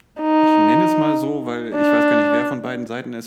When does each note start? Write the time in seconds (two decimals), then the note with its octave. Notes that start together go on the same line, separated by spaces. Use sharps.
0.21 D#4
1.76 D4